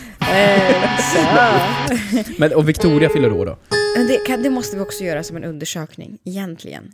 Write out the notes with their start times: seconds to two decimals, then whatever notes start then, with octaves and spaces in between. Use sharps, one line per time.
0.22 C#3 B3
2.80 G#3 A4
3.72 G#4 A5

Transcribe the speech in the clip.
Eh, så. Men och Victoria fyller år då? Men det, kan, det måste vi också göra som en undersökning, egentligen.